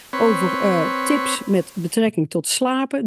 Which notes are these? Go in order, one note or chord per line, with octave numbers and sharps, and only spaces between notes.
C4 B4 C#5